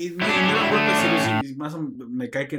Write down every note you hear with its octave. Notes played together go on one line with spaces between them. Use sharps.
F#3 E4
D4
C#4
D4
D3
F#4
E4
A3
D4
A2 C#4
A2